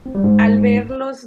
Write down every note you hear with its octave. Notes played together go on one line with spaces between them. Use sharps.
C4
G3
G#2